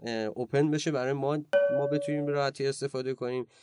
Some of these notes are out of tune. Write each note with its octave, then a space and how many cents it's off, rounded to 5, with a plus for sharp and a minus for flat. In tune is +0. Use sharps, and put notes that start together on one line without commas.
C#5 +45